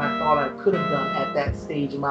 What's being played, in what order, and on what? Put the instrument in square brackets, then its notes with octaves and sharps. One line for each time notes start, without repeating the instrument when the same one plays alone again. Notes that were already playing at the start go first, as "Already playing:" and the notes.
Already playing: [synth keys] G3 A#3 [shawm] E5
[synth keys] F3 G#3 [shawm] E5